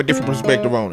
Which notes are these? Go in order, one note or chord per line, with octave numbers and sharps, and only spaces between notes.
C4
A2
G#3